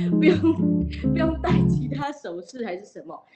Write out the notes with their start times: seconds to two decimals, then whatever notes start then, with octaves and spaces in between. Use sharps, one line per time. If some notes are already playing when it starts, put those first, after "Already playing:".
Already playing: F3
0.12 G#3 D#4
0.35 G2
0.58 F3 G#3 D4
0.81 D2
1.04 D3 G#3 C4
1.27 C2
1.50 C3 F3 G#3
1.73 D3